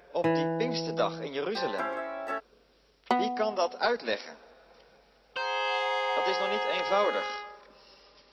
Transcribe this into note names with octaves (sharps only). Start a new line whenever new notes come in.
E3
G4 C5 A5
C#4 E4 C5
C#5 E5
A3 C#4 E5 A5
B3
G#4 C5 F#5 A#5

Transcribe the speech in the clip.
op die Pinksterdag in Jeruzalem? Wie kan dat uitleggen? Dat is nog niet eenvoudig.